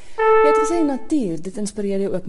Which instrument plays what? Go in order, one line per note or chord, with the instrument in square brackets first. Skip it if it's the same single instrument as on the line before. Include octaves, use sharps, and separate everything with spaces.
[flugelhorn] A4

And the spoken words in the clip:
Jy het gesê natuur, dit inspireer jou ook.